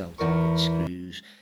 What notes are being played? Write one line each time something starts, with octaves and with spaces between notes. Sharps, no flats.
E2 A#4 C#6